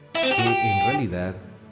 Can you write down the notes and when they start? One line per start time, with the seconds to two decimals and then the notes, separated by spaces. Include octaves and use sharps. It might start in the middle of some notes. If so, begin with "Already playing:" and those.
0.15 E4
0.23 C4
0.31 G4
0.39 F#4
0.47 G4